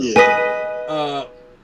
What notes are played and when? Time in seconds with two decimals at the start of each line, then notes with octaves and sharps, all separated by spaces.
0.16 B4 D#5 G#5 B6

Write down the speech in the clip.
Yeah, Uh,